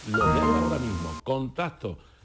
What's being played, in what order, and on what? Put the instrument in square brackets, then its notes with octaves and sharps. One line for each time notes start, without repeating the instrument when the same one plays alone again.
[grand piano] F6
[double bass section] D#2 D#3 A#3 [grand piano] D#6
[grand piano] C6